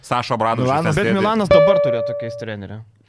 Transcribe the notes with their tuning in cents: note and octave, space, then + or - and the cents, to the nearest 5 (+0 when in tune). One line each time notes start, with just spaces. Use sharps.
D5 -25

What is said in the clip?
Sašo Bradovičius. Milanas, bet Milanas dabar turėtų keisti trenerių.